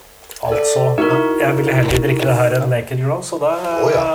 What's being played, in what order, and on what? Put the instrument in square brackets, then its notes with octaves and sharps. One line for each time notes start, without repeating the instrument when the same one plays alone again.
[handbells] A4 D5
[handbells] D#4 A#4 [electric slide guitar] E4 F#4 E5